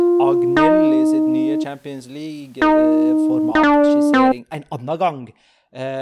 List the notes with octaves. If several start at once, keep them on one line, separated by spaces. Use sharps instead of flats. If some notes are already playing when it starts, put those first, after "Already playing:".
Already playing: F4
D#4
D#4
D#4
D4
C4